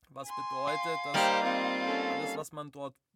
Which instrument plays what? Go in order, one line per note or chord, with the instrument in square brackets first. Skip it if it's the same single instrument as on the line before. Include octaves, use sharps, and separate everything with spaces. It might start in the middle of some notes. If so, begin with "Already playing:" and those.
[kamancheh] G#5 C6
[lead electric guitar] F5
[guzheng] G3 A#3 D#4 [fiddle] G4 C5
[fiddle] C4 F4
[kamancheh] C#4 A4